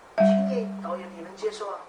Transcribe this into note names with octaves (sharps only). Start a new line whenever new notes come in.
G3 E5